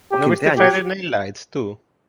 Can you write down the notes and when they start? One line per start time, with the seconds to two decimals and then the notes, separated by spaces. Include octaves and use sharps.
0.11 G4
0.57 G4